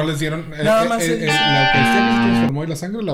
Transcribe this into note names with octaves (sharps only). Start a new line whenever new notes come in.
D4 G5
A#2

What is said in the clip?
no les dieron. eh, Nada eh, más se eh, la Eucaristía que se transformó y la sangre la